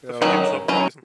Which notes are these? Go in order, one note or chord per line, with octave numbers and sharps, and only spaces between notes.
D#3 F#3 C#4
F#3 C#4